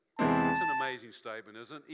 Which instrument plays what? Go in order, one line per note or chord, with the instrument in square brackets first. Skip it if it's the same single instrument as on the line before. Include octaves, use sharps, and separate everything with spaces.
[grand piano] E2 C3 E3 G#3 C4 [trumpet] A5